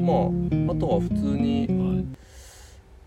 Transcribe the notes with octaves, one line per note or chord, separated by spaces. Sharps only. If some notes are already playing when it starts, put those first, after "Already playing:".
Already playing: C3 F3
C#2
C#2
A#2 D#3
A#1 D#3
A#1 F3
F2 G#3
C3
A#3
F#1
C3 F#3
C#2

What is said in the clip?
まああとは普通には